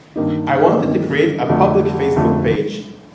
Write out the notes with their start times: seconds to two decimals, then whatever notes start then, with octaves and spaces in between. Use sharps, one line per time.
0.16 G2 D#3 A#3 D#4
0.83 G2 D#3 A#3 D#4
1.49 F2 D3 A3
2.16 F2 D3 A3